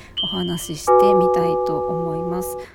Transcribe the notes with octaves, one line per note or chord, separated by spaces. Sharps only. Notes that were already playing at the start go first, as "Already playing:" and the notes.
F#7 G7
F#4 B4 G#5 D6